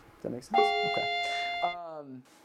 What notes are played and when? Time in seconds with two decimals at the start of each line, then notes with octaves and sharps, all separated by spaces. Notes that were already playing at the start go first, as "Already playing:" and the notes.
0.54 G#4 F5 G5